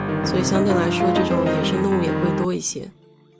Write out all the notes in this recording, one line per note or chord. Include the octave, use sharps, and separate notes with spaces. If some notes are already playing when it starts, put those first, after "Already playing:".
Already playing: G1 G3
D#3
F2
C3
G2 D#4 D#5
G2 F4 F5
F3
G#3 F4 F5
F2 D#4 D#5
F2 C4 C5
D#3 D#4 D#5
G3
F2
F2
D#3
G3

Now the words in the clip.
所以相对来说这种野生动物也会多一些。